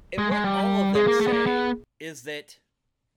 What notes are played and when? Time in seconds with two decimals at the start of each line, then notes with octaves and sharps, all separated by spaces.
0.18 G#3
0.32 G#3
0.44 G3
0.95 G#3 G#4
1.07 A#3
1.21 A3
1.27 B3
1.33 A#3
1.46 B3